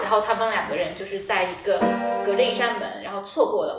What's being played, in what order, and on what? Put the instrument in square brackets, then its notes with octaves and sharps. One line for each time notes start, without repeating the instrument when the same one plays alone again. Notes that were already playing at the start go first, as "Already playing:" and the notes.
[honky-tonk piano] G3 A#3 B4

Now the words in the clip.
然后他们两个人就是在一个隔着一扇门，然后错过了。